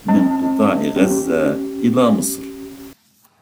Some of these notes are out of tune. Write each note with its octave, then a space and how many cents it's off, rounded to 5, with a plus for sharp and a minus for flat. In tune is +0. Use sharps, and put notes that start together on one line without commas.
C4 +40 D#5 +15 A5 +30
C#4 -15 G4 -25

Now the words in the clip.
من قطاع غزة إلى مصر.